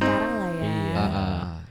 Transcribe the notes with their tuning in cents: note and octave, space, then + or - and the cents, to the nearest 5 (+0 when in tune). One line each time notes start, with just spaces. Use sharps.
C4 +20 D#4 +0